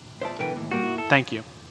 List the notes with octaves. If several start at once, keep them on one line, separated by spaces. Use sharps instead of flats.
E2 F4 C5 D5 E5 A5
B2 D3 E3 A#4 B4 G5
D#2 A2 E3
A#2 G3 A#3 F#4 A#4
E4
A4